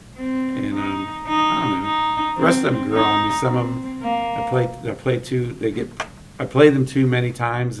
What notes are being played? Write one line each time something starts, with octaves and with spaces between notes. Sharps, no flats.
C4
D#4
D#4
D#4
C4
D#4
C4
A#3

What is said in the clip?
And um, I don't know. The rest of them grow on me. Some of them I play I play too they get I play them too many times